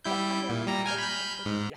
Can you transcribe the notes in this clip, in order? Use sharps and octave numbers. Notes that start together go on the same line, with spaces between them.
G3 E4 G6
A#2
G3 A#5
G#5 F6 G6
B5 F6 G6
G#2